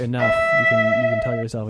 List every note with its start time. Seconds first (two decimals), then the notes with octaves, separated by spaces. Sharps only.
0.19 E5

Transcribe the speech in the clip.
enough, you can you can tell yourself